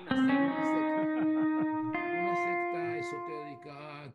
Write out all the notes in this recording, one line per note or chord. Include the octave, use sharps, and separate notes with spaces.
C4
C#4
D#4
F4